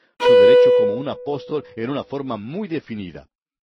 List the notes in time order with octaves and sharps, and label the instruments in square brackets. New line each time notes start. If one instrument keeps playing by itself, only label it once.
[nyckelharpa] B4